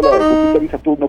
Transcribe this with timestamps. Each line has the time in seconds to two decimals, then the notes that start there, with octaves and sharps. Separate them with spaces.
0.03 C#5
0.11 G4
0.19 D#4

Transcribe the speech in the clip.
de la de Júpiter y Saturno